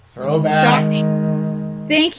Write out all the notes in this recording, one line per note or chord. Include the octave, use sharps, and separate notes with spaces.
D#3 G#3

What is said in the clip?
Throwback. Thank